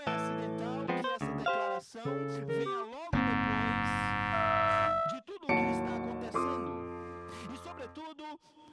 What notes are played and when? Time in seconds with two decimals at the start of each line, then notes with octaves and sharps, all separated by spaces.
0.07 A2 E3 A4
0.88 F3 G#3 B3 C4
1.04 C5
1.21 D2 C#3
1.46 G4 C5 F5
2.05 C#3 A4
2.48 A#4
2.66 G4
3.13 F#1 G#2 A#3 C4
4.34 E5
5.49 A1 D#2 F#3 A5 C#7 D7
6.34 F2 F3 C6 D6 D#6